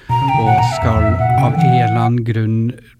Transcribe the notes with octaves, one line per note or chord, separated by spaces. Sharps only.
B2 A#5
C#3
G5
D3
B2 F#5
A#2 A#5
E5
F#2
E2
F#2
A#2 F#5
B2
C#3 G5
D3
E3 F#5